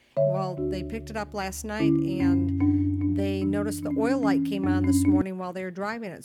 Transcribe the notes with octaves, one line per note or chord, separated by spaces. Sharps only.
D3 C#5 E5
D2 D4 F#4
D3
D2
D3 C#4 E4
F#2 C#4
F#2 D4
F#2 D4
E3 D4
E3 D4
C#4
C#4
E3 C#4
F#2 D4
C#4
D4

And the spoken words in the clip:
Well, they picked it up last night and they noticed the oil light came on this morning while they were driving it.